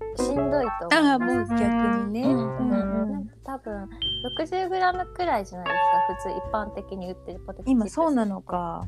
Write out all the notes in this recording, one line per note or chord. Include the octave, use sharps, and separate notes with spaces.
A4
B3 C4 D#4 F#4 B4 C5
C2 G#4 C#5 E5
G5 A5 C#6 E6
F4
A#3
C3
G3
G7
C#5 A5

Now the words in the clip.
しんどいと思います。ああもう逆にね。うんうんうんなんか多分 60g くらいじゃないですか？普通一般的に売ってるポテトチップス今そうなのか。